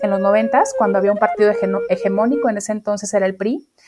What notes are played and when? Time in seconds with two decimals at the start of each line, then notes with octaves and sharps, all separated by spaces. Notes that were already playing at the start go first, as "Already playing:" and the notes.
Already playing: C#5
0.72 C5
0.84 A#4
0.94 C5
1.05 D#5
1.15 D#5
1.20 F5
1.36 G#4
1.52 A#4
1.89 C5
1.99 A#4
2.31 A#4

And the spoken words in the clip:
En los noventas, cuando había un partido hegemónico, en ese entonces era el PRI,